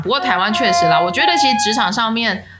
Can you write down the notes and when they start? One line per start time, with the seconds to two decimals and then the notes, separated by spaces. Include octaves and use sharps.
0.18 F#4
0.51 F4
1.20 G#5